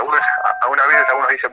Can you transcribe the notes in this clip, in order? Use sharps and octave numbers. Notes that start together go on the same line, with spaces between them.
C6
F#5 G6
E5 F5 C6 F6 C7 C#7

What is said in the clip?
algunas, algunas veces algunos dicen,